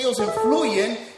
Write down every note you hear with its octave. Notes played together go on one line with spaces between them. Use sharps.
G#4
E5
A4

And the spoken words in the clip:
ellos influyen